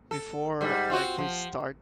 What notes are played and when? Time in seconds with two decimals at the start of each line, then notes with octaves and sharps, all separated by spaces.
0.11 A4
0.61 G#2 G3
0.90 C4 F4 F#4
1.19 F3